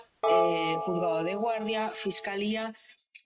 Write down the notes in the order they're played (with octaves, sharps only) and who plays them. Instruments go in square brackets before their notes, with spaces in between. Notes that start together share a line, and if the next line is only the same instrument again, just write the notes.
[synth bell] A4 E5 G#5 D6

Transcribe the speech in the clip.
eh, juzgado de guardia, fiscalía.